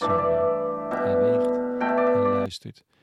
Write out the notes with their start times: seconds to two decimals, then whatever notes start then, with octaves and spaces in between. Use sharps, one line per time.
0.01 G2 E3 A3 D5
0.10 E5
0.18 D5
0.91 B2 G3 E5
1.80 B2 A3 G5
1.89 E5
1.98 D5
2.07 E5
2.25 D5